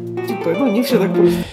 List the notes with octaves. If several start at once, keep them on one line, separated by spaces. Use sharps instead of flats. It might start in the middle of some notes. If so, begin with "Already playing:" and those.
Already playing: A#2 F3
F#4
G4
A4
D5
D5
C#5
A2 F3 C5
F4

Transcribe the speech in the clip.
типа, ну, не все так просто.